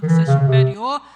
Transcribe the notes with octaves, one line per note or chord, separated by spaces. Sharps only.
D#3
E3
C#3
C#3
C3